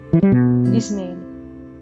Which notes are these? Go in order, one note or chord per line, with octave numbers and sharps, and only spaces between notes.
E3
G3
B2